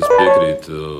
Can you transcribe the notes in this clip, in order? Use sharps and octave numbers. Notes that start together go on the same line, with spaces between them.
D5
B4
A5
C#5